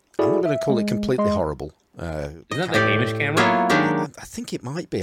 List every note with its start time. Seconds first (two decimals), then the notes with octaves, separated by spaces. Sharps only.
0.19 E4 F#4 G#4 A4 D5
0.45 E5
0.70 G#3
1.18 G#3 D#5 C6
2.51 D#5
2.74 A2 G4 D5
3.37 F#3 A#3 B3 E4 F4 C#5
3.69 D#3 F#3 G#3 D4 G4 A#4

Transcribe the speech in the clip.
I'm not going to call it completely horrible. Uh, Isn't that the Hamish camera? I, I think it might be.